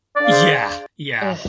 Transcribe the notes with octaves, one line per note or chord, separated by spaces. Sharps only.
D4 G#4 C5 D5 F5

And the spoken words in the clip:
Yeah, yeah.